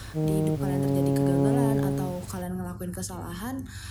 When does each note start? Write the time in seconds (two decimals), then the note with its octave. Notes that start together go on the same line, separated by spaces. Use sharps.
0.15 D#3
0.57 C#3